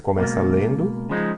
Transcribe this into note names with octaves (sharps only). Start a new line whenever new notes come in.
C#2 B2 A#3
C#3 F3 G#3 D#4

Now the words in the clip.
começa lendo